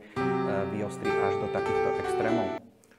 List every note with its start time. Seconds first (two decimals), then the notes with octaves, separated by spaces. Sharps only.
0.16 C3 F#3 G4
1.05 G4
1.10 A4
1.57 G4
1.66 A4
1.75 G4
1.95 G4
2.04 F#4
2.21 D4
2.28 E4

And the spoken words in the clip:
uh, vyostrí až do takýchto extrémov?